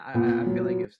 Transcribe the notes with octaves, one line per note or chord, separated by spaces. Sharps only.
A#2 B3
F#3